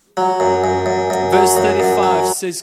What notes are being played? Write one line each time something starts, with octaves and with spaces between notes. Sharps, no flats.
F#3
F#2
F#2
F#2
F#2
F#3
F#2
F#2
F#3